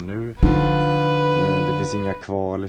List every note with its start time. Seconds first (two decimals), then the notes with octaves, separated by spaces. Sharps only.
0.43 D3 F3 D#4 F4 B4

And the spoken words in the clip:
nu. Eh, det finns inga kval